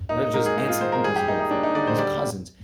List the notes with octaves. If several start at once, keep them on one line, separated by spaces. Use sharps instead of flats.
A#3 D#4
D#4
G#2 A#4
G#4
G#2 D#4
F4
D#3 C5
A#4
G3 G#4
G4
A#3 D#4
D#4
D#2 D4
D#4
D3 D5
C5
G3 D5